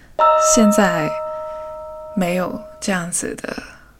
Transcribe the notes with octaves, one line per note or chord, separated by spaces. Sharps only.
D#5 A#5 E6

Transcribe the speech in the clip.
现在没有这样子的